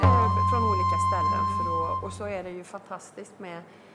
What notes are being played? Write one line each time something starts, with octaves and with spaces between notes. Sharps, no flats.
F#2 C6